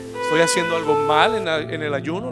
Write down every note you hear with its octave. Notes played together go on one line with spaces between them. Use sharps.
B4
A4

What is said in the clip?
¿Estoy haciendo algo mal en, la- en el ayuno?